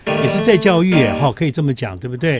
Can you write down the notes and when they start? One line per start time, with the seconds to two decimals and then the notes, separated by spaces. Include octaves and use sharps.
0.07 D#2 D#3 G3 A3
0.17 A3
0.28 G3
0.39 A3
0.92 D#2 D#3 G3 A#3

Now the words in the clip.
也是在教育哈，可以这么讲，对不对？